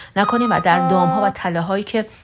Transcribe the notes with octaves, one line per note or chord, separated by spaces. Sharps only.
D#6
C4